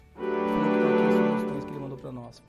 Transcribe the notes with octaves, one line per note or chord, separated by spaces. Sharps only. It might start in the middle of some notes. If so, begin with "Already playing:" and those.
F#3 A3 D4 G4 B4